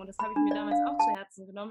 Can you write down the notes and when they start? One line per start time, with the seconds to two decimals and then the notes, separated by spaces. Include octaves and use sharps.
0.19 B5
0.36 D4
0.51 D5
0.71 F5
0.99 A5